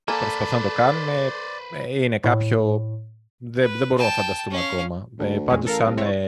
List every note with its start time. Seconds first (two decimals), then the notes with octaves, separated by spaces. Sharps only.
0.08 A#3 A4 B4 C5 D5 G#5
2.24 A2
3.61 B4
3.97 G5 A5
4.51 C#4 F5
5.19 D2
5.50 A1 F2 G#3 C#4
5.67 A4 A#4 F5
5.85 C2
5.97 C4 E4 C#5